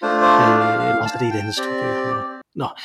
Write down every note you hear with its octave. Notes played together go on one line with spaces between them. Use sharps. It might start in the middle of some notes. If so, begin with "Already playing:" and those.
A3 D4 F4 C5
C5
D5
F5
F5
A5
G5
C4 G4 D5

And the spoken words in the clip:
Øh, eller også er det et andet studie, jeg har været. Nå,